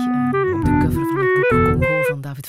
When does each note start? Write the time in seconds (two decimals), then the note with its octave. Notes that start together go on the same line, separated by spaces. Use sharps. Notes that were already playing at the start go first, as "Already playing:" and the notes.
Already playing: B3
0.33 G4
0.44 F#4
0.53 E4
0.63 F#1 E2 B2 D4
0.93 E4
1.17 G4
1.22 F#4
1.43 B4
1.51 F#1 E2 B2 A4
1.81 C5
2.05 B4